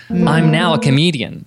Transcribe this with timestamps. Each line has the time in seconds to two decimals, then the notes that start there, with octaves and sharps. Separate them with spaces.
0.10 A#3
0.16 A3
0.22 B4